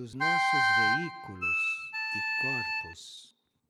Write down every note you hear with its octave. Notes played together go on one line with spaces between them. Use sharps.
G5 C6
E6
A5